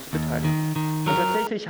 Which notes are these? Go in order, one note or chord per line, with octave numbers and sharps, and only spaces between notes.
D#2
D#3
D#3
F#3 A#4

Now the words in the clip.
zu beteiligen. Und tatsächlich